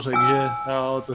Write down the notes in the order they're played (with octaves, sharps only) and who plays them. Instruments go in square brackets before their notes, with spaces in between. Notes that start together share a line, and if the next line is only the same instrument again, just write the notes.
[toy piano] G#5 E6